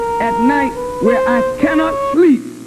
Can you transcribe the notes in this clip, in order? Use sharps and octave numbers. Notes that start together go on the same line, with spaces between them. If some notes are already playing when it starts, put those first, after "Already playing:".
Already playing: A#4
B4
C5
C#5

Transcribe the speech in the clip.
at night where I cannot sleep